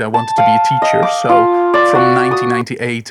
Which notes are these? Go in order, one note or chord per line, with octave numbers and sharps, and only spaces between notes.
A5
F5
D#5
D6
F4
D5
F#4
D#6